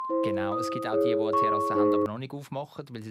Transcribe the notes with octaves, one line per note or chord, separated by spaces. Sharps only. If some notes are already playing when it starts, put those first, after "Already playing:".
Already playing: C6
E4 C5
D#6
E4 G#4 C#5
C#6
D#4 G#4 C5